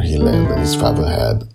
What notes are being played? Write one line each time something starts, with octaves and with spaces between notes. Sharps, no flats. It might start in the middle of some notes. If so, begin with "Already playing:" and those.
A#3
E3
C3
D3